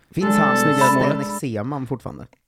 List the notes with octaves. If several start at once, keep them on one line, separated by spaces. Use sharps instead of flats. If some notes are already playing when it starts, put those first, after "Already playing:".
G#3 D4 A4
B5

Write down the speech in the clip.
Finns han Snygga. Stenek Seman fortfarande?